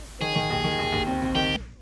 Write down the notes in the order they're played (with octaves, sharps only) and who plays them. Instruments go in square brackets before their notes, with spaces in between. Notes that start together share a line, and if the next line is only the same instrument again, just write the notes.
[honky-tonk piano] D#3 [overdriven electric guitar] G#4
[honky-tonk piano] D#3
D#2
D#3
D#2
D#2
C4
C4
[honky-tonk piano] D#3 [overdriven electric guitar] G4